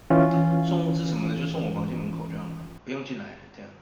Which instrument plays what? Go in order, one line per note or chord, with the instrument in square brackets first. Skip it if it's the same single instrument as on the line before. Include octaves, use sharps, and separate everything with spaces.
[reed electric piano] E3 C#4 F4